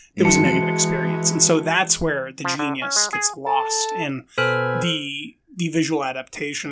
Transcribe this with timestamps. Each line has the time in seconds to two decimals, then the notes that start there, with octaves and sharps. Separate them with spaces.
0.25 E3 G#3 F#4 A5 C#7
2.45 F3
2.59 D3
2.82 C#4
2.96 G#3
3.13 G#4
3.47 A4 A5
4.38 B2 A4 B4 C5 G#5 F6